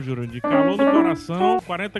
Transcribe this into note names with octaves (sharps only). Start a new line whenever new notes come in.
D4
C#4
C#4
D4
E4
F#4